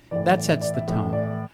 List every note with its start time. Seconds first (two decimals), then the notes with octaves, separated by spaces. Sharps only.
0.11 A2 E3 D5
0.49 E5
0.61 D5
0.74 E5
0.88 A2 E3 E5
1.13 D5